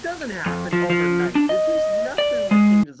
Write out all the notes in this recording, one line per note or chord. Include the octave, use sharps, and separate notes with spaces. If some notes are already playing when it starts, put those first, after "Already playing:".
F2
F3
F3
D4
D#5
D5
G#3